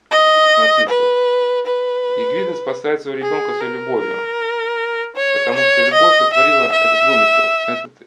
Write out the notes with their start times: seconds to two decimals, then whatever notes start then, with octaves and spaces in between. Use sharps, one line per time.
0.11 D#5
0.89 B4
1.66 B4
3.22 G#4
3.60 A#4
3.99 A#4
5.16 C#5
5.55 C#5
5.93 D#5
6.33 E5
6.72 E5